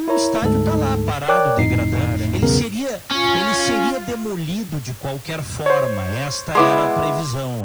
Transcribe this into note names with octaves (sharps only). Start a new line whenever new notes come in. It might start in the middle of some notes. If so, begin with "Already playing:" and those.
E4 A#4 C#5 A#5
D2 G#2 A4
A#4 C#5 D5 G5 D6 F#6
G1 F2 A2 D#4 C7
B1 E2 C#3 B3 A#4
C#4 F4
C5 C#5
G#3 B3 E4 C6 D6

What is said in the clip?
o estádio está lá parado, degradando. Caramba. Ele seria, ele seria demolido de qualquer forma. Esta era a previsão,